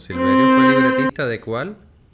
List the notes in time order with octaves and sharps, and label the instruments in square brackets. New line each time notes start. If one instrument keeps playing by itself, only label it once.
[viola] C4